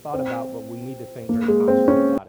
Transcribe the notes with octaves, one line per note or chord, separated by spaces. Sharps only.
C4
A#3
G#3
C4
C#4